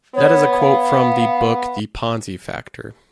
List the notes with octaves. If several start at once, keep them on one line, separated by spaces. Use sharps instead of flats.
B3 C#5
F5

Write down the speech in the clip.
That is a quote from the book The Ponzi Factor.